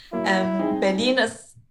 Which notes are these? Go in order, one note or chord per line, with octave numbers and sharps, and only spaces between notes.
F#3 A#3 E4
C4 D#4 G#4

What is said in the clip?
Ähm, Berlin ist,